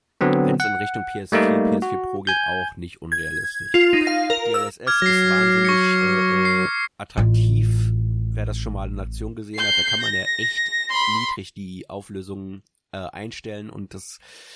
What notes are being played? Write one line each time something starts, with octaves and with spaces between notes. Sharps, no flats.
D3 F#3 B3 C4
F#5
G3 A3 A#3 D#4
F#4
G#5 G6
G#6
F4
D#4
F5
A#4
E6
D6 F6 G#6
F#3 A#6 C7
C#6 A#6 C#7
C7
A1 F4
G6 C7
A#6
B5 C6